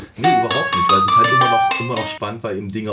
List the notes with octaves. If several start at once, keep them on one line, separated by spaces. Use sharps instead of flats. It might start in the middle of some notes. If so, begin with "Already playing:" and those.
F#4
C#5
C#6
D#6
D6
D5
G5
C5
D#4